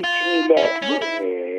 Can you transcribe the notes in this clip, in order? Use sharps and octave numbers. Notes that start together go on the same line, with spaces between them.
F4
C#4
E4
C#4
E4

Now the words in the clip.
bütünüyle Bu- e,